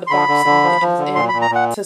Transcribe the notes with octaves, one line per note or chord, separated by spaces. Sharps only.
C6
D3 B5
D3
D3
F3
F3
D3
A#2 C6
A#2 B5
A#5
A#2 F#5